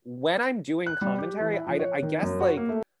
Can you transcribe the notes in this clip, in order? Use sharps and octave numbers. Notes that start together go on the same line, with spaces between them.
F#6
G3
G4
E3
E4
F3
C#5
D#3
F#2
F#4
A#3
A3